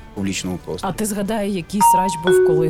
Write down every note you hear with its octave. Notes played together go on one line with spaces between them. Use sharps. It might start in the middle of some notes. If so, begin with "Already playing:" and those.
A#5
F#4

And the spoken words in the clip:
публічному просторі. А ти згадай, який срач був коли